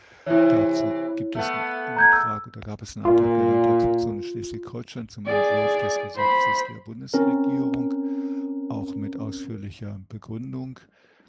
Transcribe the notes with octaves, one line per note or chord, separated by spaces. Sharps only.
C3 E3 E4 C#5
A3 B3
A#5 G6 G#6
E6
A#2 F4
G#4 D5
C5 B5
C4 C#4 A#4